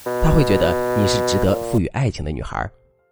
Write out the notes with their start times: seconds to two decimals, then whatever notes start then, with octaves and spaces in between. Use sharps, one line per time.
0.06 B2
1.45 A#2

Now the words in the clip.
他会觉得你是值得赋予爱情的女孩。